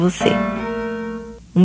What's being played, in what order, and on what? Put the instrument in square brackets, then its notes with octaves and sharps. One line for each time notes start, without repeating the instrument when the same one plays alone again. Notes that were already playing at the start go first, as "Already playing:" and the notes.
[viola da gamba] A#2 G3 [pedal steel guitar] A3 [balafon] A#3 D5 F5
[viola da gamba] A#4